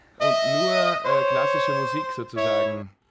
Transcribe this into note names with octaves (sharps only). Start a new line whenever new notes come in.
D#5 E5
C5 C#5
E4 C#5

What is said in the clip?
und nur äh, klassische Musik sozusagen